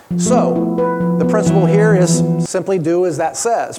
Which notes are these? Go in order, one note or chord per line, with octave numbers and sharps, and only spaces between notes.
F3
A3
B3
E4
B4
F3
B3
E3 E4
B4
F3
B3